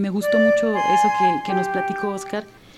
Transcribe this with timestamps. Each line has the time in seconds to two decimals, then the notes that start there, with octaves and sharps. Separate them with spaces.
0.20 D5
0.73 G#5 C6
1.47 G4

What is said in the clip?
me gustó mucho eso que, nos platicó Oscar,